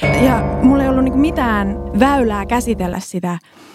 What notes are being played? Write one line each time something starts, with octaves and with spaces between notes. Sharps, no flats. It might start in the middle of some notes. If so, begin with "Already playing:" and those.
G1 C#2 C#7 D#7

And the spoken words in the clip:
Ja mulla ei ollut niin kuin mitään väylää käsitellä sitä.